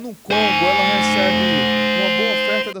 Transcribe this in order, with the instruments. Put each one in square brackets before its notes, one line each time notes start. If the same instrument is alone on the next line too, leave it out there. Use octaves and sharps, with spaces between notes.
[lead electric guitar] C5 G#5